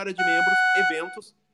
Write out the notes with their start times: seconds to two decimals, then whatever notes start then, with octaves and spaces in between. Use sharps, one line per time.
0.19 F#5